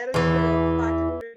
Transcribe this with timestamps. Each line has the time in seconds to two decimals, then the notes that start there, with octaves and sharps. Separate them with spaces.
0.14 E2 E3